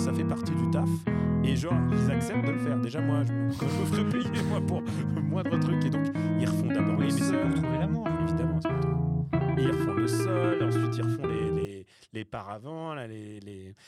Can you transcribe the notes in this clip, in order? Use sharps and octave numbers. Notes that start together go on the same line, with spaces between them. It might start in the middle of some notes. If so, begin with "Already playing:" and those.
Already playing: G2 E3 A#3
G2 E3
E2 B2 G#3
E2 B2
G#3
A#3
A#2 B3
C#4
B3
A#2 C#4
C#4
G2 D#3 A#3
G#3
B3
G2 D#3 A#3
G#2 D#3
C#4
G#2 D#3 B3
B3
C#4
G#2 E3 D#4
C#4
G#2 E3 D#4
C#4
C#4
D#4
E2 D#3 C#4
D#4
E2 D#3 E4
E4
E2 C#3 G4
E2 C#3 E4
G4
E4
G4
E4
G4
E4
G4
A#2 E4
G4
E4
G4
E4
G4
E4
G4
A#2 E4
G4
E4
G4
E4
E2 D#3 G4